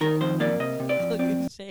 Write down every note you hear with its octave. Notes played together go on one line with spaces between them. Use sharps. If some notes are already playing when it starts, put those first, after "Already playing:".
D#3 A#4
F2 C5
A#3 D5
C3 D#5
C3
D5
F2
C4 D5